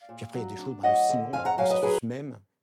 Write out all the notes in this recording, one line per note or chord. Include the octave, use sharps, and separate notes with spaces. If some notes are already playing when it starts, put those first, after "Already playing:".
Already playing: D5 F5
A#2
F#3
D4
F#3 D#5 F#5
D3
F2 F5 G#5
F#5 A#5
F#3 F5 G#5
B4 D#5
F#3 G#4 B4